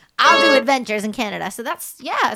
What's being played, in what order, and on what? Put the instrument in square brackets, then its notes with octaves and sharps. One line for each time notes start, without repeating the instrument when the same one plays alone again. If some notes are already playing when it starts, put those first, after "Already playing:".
[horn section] A2 G#3 D4 A4 C#5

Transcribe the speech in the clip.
I'll do adventures in Canada. So that's, yeah.